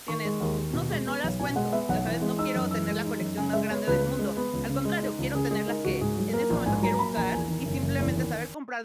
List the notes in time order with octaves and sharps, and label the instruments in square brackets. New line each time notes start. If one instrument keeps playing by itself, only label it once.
[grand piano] D#3 C#6
G#3
D#2
D#2
B2
G#3
B3
B1
B2 G#5
G#3 F#5
B3 E5
B1 F#5
E3
G#3
D#4 E6
F#2
E3 E6
G#3
D#4
F#2
C#3 G#5
G#3 E5
B3 C#5
C#2 B4
C#3
G#3
B3
C#2
C#3
G#3
D#4
C#2
C#3 G#4
G#3 G#4
D#4 A#4
C#2 F#4
G#2 G#4
F#3
A#3 A#4
A#1
G#2 G#5
F#3 A#5
A#5
A#3 B5
A#1 A#5
E2 G#5
D#3
F#1
F#1
E2
D#3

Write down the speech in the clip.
tienes, no sé, no las cuento, ya sabes, no quiero tener la colección más grande del mundo. Al contrario, quiero tener las que en ese momento quiero usar y simplemente saber comprar